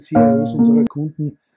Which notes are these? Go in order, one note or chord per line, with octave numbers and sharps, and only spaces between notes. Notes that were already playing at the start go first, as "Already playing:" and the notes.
A#2 C#5 F5
A#3